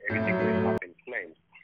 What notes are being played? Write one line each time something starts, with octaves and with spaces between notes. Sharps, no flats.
A2
F#3
A3
A2